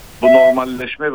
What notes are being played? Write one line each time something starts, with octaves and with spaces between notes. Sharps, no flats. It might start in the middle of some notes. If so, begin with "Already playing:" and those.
E5